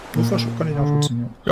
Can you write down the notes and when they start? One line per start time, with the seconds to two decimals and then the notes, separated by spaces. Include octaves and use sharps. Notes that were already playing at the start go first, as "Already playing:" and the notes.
0.15 A#2
0.73 D3